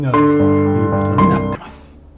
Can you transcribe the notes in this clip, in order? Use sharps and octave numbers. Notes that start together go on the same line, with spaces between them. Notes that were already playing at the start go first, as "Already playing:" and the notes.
D3 C6
G2
G3
G2
C2 C6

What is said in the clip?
なるほどいうことになってます。